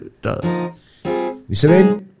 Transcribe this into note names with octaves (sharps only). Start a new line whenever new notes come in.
D3 F3 A#3 D#4 A#4
G3 C4 F4 G#4
G#3 D#4 G#4 C5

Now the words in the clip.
todo. Me dice, ven.